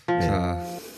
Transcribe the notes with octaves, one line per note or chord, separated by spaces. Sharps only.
F3